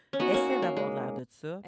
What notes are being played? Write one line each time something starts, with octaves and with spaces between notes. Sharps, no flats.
C#4
B3 D#4 F#4
A#3 C#4
A#3
G#3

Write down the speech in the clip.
essaie d'avoir de l'air de ça.